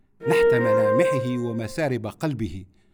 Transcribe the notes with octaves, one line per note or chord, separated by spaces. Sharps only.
A#4
C5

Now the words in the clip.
نحت ملامحه ومسارب قلبه